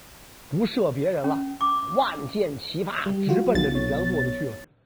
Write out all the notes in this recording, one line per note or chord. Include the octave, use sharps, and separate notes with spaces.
C#4
D6
G3
F#3 F4 F#4
B1 A6
C#5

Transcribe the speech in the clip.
不射别人了，万箭齐发，直奔着李良作就去了。